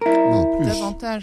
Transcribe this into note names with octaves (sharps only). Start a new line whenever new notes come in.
E4 A#4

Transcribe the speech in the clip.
non, plus. Davantage.